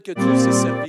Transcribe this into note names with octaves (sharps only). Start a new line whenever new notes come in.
A#2 G3 C4 D5